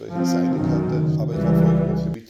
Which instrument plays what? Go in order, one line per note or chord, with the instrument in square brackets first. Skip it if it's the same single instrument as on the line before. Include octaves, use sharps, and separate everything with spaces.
[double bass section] F3 C4
B1 F#2 D#3
F#1
C#2 E3 G3